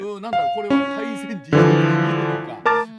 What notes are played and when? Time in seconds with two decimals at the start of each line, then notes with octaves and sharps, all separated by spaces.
0.33 F5
0.70 C#4
1.53 D3 E3 F3
2.66 A#4 A5 D6 A6